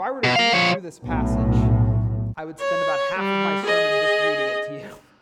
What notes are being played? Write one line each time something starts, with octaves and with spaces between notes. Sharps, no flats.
B2
A#4 F5
F3 C#5
B1 A2
C#5
G3
G#4 D#5